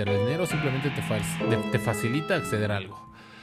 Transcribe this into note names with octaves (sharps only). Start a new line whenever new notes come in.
B3 D5
C2 E3 G#3 F5 F#5 C7
G#3 A3 E4 C5 E5
G#4
F#2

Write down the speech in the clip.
El dinero simplemente te, facilita acceder a algo.